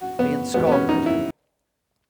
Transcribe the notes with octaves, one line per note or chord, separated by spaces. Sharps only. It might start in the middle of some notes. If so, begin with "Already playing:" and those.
Already playing: F#4
B3
E2 B2 G#3 B3
B3
C#4
D#4
E4